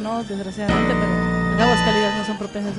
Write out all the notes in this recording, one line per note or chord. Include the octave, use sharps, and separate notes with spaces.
A#1 D3 G3 B3 D#4 D#5
B4 A5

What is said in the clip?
no, desgraciadamente, pero las aguas cálidas no son propensas